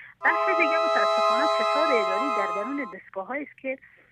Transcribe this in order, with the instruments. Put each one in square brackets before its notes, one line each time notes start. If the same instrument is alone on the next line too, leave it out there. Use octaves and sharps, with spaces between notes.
[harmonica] G#4 C6 D#6 [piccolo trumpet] E5